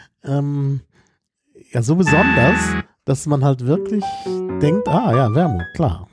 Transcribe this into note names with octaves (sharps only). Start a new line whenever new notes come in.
E2 F#3 G#3 A5
G3
G5
F#3
F#2
B4
A5
D6
F#5
G#6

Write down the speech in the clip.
ähm, ja, so besonders, dass man halt wirklich denkt, ah ja, Wermut, klar.